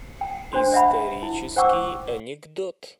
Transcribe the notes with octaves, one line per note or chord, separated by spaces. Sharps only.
G5
D4 C5 C6
D#5 E5 F#5 B5
E4
C5 F#5 G5 C#6 D6 E6